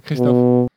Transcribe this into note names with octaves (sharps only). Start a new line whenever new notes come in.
B2